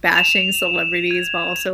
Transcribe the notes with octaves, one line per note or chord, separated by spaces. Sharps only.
E7 F7
G#6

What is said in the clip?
bashing celebrities while also